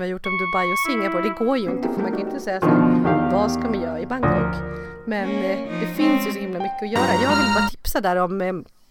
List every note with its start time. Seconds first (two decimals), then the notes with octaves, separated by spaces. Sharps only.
0.24 C#6
0.84 E4
1.66 B3 C#4
1.83 C4 E4 F4 G4 G#4 A#4
1.97 G3 A3 G4 A4 A#4 G5
2.13 D#4 F#4 D5
2.27 G4
2.62 B2 D3 D#3 F3
3.04 E2 D#3 G4 F5
4.23 D2 F3 D#6
4.38 A#4
5.18 A#3 C#4
5.68 F3 D#4
5.97 G#3 C4 C#4
6.60 G5
6.96 G2 F#3 F4 B4 A#5
7.30 G#3 F6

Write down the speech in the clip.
vi har gjort om Dubai och Singapore, det går ju inte för man kan inte säga så här, vad ska man göra i Bangkok? Men eh, det finns ju så himla mycket att göra. Jag vill bara tipsa där om eh,